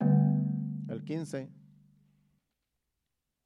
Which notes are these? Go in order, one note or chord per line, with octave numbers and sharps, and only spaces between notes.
D3 G3 A3 B3